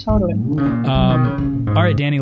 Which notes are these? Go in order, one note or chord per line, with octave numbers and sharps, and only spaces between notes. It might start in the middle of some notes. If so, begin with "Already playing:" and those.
G#2
D#3
C#3
A#2
F#3
D#3
C#3
C#3
A#2
G#2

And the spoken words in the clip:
totally. Um, all right, Dani.